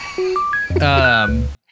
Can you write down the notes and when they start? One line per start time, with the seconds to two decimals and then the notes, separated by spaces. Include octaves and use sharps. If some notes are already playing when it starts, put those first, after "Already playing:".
0.18 F#4
0.36 D6
0.53 G#6
0.70 F2
0.93 E2
1.04 F#6
1.28 C#2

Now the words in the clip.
um,